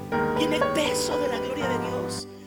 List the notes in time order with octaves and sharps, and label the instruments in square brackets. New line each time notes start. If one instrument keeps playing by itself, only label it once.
[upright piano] D#2 D#3 G#3 A#4
B4
B4
C#5
B4
B4
B4
G#2 F3 B3 A#4
B4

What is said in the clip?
viene el peso de la gloria de Dios,